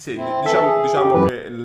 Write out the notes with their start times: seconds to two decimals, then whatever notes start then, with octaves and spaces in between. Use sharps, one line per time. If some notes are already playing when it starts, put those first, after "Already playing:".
0.16 C4 E4
0.46 E3 A4 E5
0.63 G#4
0.97 F2 G4
1.14 F#2 E3 B4